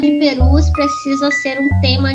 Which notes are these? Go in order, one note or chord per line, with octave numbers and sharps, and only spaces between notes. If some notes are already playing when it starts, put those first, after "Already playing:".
D4
D#2
D#6
B6
F#2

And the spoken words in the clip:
de Perus precisa ser um tema